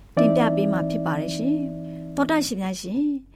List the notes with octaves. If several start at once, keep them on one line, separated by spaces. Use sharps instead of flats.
E3 C4 D#4 D5 E5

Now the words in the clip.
တင်ပြပေးမှာဖြစ်ပါတယ်ရှင်သောတာရှင်များရှင်